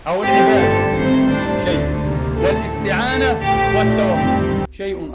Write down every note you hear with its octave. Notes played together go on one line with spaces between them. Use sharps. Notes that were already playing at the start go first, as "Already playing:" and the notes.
A2 G3 C4 G4
G1 G2 D3 F3 A4
G1 G2 D#3 A3 C4 C5
A2 G3 D4
D2 D3 A3
D2 C3 D#3 G3 A#3
A2 A3 C4 A4
D2 D3 A3
D#2 D3 A3 A4
A#1 A#2 F3 A3 G4
A2 A3 D4
G1 F2 D#3 G3 C4 G4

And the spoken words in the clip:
أو العبادة. شيء. والاستعانة والتوكل. شيء